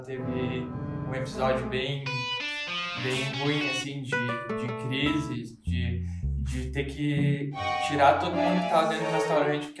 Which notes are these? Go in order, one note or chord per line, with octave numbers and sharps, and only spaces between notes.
F#2 A#2 D3 E3 B3 C4
F1 A#1 G#2 D3
B1 G#3 A3
B4
D4
F3
G2
A3
C#4
C#4
F#4
B4
D5
A3
A3
E4
F2
C#2
C#3 F3 A#3 C#4
F#2 D#5 F#5 G5 C#6
E4
D4 D5 E5 F5 G#5
A3
A4 C#5 D#5 G5 A#5
D4 F#4